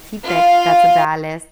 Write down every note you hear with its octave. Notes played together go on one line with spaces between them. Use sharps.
F4 F5